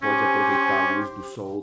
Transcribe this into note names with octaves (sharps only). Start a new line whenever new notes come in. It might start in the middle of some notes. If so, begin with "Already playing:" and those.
C#4 G4 C5 G#5